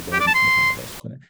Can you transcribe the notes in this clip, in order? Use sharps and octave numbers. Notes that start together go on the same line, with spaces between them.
G4
D5
A5
C6